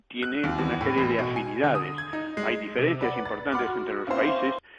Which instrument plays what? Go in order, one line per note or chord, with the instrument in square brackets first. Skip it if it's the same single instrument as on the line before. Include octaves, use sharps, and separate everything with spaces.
[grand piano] F#6
D#2
E2
A2
A1
B2
G#5
D3
D#6
G#6
D#4
G#3
[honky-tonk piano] C3
B4 D5 F#5 B5
A6
F#5 B5 C6 D6 F6
F#4
A#3 C4 C#4 E4 F4 C5